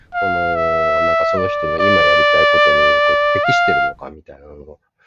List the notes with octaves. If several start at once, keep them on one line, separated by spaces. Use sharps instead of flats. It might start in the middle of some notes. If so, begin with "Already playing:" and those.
F5
E5
D5
D5
F5